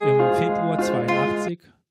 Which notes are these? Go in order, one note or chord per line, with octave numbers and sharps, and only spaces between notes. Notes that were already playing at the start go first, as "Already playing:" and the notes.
Already playing: G#3 G#4
F4 C5 F5
G#3
F4 C5 F5
G#3 F4